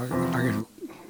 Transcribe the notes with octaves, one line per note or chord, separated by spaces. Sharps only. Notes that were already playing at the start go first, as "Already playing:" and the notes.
E2 C3 F3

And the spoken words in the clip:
投げる